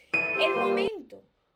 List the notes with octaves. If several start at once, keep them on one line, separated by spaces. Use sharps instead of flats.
E3 E4 A4 D#7
C4 G4 C5
G3 A#3 B4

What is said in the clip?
El momento